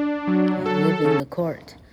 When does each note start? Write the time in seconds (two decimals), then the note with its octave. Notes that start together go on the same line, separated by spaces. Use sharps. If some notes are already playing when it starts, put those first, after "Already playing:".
Already playing: D4
0.27 F#3
0.66 A4
1.04 C#3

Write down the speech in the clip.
啊，Living the court